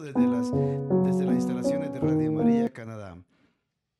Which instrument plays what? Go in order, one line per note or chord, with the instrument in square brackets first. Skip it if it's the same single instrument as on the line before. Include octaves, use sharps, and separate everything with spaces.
[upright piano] B3
C#3
F#3
B3
C#4
D#3
A#3